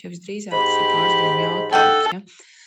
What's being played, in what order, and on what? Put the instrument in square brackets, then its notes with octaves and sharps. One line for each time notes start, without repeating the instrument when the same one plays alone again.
[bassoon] G#2 [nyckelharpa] G4 B5
[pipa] D#4 F#5 G5 [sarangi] A4